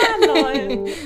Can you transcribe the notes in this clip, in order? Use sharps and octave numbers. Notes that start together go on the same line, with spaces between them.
A4
G3